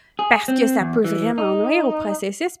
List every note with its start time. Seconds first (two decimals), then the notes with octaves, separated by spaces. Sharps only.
0.19 G#4
0.48 C4
0.80 E2
1.04 E3
1.38 D#4